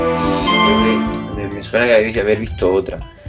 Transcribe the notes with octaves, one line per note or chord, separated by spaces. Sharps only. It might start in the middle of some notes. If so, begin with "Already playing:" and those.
Already playing: E3 B3 D4
F3 A3 D4 C6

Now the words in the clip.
y creo que me, me suena que habéis haber visto otra.